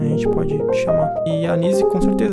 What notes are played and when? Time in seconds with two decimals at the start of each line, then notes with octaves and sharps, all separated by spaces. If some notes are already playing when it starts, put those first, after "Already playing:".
Already playing: A#2 G3 A#3
0.12 A#4
0.25 G#4
0.31 G4
0.50 G#4
0.60 A#4
0.68 C5
0.88 D#5
1.02 F5
1.16 D#5
1.30 D5
1.44 C5
1.63 C5
1.73 G4
1.81 G#4
2.01 G3 C4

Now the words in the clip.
A gente pode chamar. E a Nise, com certeza,